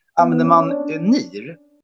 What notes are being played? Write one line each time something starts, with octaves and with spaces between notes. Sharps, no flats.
B3
C#4
D4